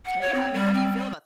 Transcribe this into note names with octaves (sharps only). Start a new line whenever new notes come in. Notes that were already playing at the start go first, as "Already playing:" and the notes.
F#5
C#5
C4
G3
C4
G3